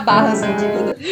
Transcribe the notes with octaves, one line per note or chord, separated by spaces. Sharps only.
C#3 F3 G#3 A3 C4 E4
G3
G#3
G3 C4 F4 A#4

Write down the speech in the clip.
barra, assim, de vida.